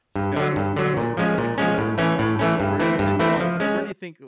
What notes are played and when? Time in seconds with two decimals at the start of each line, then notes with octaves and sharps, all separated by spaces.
0.16 G2
0.36 D3 F#3
0.56 G2
0.76 D3 F#3
0.97 A#2
1.17 F3 G#3 C#4
1.38 A#2
1.58 F3 G#3 C#4
1.78 A2
1.98 E3 A3 C#4
2.19 A2
2.39 E3 A3 C#4
2.60 G2
2.80 E3 A3 C4 E4
2.99 G2
3.19 E3 A3 C4 E4
3.40 F3
3.60 G#3 C#4